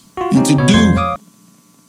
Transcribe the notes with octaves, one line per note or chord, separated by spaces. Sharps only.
F4 F#4
C4 C#4 D#4 G4
B2 C#5
F2 F3 G3 C5 C6 G#6
C#5 F5 D6 D#6